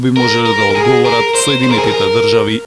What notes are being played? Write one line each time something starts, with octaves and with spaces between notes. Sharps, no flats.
A#4
A#4
A#4
G#4
A#4
C5
C5
A#4
G#4
A#4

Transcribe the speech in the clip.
би можеле да одговорат Соединетите држави